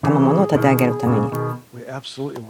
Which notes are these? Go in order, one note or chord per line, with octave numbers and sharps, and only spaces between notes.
C#3 E3 G#4
A#4
G#4
B2 D#3 G#4
A#2 C#3
B2 D#3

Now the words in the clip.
物を立て上げるために。